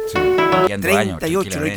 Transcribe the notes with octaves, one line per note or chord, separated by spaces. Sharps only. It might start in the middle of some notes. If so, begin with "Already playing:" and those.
Already playing: A4
F#4
E4
F#3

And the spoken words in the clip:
Sí. Le quedan dos años, 38, le tranquilamente.